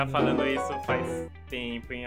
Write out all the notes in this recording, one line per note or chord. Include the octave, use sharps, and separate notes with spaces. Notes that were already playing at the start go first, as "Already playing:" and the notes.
A#3 B3 D#4 E4 F#4 G#4
A4 C#5 D5
B4 C#5 F#5 C#6
G#5
B1 E2 B3 C5
E3 B3